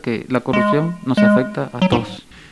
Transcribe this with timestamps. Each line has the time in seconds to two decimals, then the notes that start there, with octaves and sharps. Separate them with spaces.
0.53 G#3
1.17 G#3
1.82 F#3
1.92 G#2